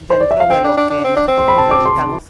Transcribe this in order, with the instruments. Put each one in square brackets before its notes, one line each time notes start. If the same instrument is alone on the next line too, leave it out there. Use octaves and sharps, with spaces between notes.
[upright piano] C5
D5
E5
F5
[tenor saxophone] C4 [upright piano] G5
[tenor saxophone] D4
D4
D4
C4
D4
C4
[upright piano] C6
B5
A5
D6
C6